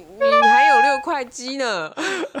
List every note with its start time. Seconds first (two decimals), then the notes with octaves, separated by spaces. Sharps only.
0.21 C#5
0.32 D5
0.42 G#5